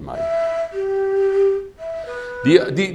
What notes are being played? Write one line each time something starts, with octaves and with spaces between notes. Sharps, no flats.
E5
G4
E5
B4